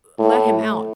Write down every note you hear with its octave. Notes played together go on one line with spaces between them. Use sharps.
A2